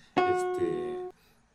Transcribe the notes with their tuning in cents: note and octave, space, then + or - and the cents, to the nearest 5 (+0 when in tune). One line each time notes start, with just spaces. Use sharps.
F#4 -30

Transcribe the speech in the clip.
Este,